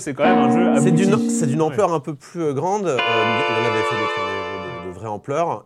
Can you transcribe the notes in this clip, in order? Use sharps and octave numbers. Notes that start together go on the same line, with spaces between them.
A#3 C4 D4 A#4 C#5 F#5
F4 A4 B4 D5